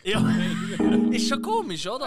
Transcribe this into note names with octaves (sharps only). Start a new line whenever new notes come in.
C3 F3 A3
G#3 A#3 D#4 G4 G#4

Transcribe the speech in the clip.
Ja, ist schon komisch, oder?